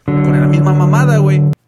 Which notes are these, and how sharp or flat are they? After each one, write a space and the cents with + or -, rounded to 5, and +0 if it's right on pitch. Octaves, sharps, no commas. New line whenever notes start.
D3 +0 F#3 +20